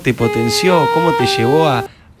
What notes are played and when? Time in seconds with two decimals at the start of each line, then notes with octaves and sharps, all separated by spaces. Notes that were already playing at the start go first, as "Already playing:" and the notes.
0.20 G#4
0.69 A#4
1.19 G4